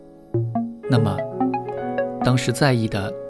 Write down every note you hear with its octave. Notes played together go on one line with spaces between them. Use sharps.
A#2
A#3
D3
E5
C4
G#5
G#5
C#5
B3